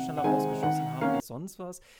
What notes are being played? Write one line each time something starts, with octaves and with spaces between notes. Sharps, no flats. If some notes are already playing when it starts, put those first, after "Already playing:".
Already playing: C3 D#3 F#5
F#5
D#3 G#3 C4 D#4 G#5
D#3 F#5
A#3 C#4 F5